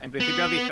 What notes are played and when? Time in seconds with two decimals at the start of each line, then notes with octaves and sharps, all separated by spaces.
0.20 B3